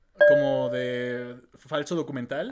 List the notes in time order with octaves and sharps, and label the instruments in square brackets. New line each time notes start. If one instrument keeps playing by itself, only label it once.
[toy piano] D5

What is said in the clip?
como de falso documental.